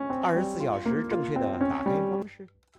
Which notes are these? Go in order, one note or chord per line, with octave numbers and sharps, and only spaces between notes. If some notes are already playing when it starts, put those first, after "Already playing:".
Already playing: C#4
C4
G3
F4
A#3
F4
C4
C#4
G3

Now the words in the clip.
二十四小时正确的打开方式。